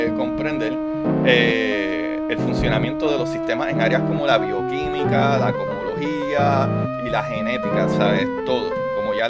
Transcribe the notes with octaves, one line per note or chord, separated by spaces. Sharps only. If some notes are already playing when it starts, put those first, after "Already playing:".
Already playing: D#4
D#3 F#3 A3 C4
C4
D#4
C3 F#3 A3
E4
D#3 G3
F#4
A4
B2 G3 G4
A4
B4
C5
B4
A4
B4
C5
A2 E3 G3 D#5
B4
D#3 F#3 A3 C5
B4
A4
C5